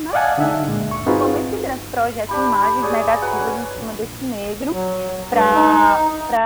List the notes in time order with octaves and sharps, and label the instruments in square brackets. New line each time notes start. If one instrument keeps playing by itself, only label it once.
[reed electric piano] D5 D#5 F5 F#5 G#5 A5
D3 D4 D#4 E5
A#2 G#3
C#6
C4 D#4 F4 F#4 G#4 B4
[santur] D4 G4 B5
G#4 C#5 D5 G#5
F#4 B4 F#5 A#5
C#4
[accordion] F#3
G2
D#4